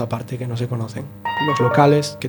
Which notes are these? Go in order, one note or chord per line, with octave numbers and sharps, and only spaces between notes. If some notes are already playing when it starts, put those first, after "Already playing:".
A#5
A#5
C#6
A#4
D5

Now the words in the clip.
aparte que no se conocen. Los locales, que